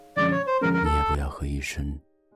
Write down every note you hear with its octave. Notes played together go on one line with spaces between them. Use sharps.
F#2 D3 F3 G#3 C#4 D5
C#5
C5
F#2 D3 F3 G#3 C#4 A#4
A#4
A4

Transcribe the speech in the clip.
你也不要和一身